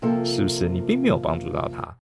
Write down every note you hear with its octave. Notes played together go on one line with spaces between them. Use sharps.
C3 F3 A#3 C4 F4 A4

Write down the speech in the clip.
是不是？你并没有帮助到他，